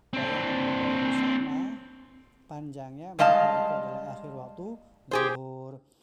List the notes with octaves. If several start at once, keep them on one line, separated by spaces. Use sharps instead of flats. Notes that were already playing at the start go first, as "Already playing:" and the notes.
C4 D4
G3 G#3 D#5 F5 A5
G4 G#4 C5